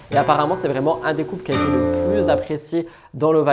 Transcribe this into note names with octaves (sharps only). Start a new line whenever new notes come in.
B2
F2 D4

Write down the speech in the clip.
Et apparemment, c'est vraiment un des couple qui a été le plus apprécié dans Love